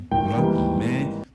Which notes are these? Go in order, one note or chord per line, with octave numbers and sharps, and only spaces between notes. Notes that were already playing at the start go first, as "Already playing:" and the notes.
G#1 G5
G#2 E3 G3 A#3